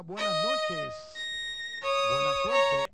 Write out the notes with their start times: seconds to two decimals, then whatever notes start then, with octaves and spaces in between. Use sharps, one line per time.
0.18 D#5
1.16 A#6
1.82 C#5 D#6
2.48 C#5 A#5